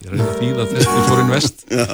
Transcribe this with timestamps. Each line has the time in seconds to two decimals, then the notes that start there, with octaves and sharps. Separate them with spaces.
0.19 G3 A3 A4 A#4
0.86 G2 A#2 F#4 G#5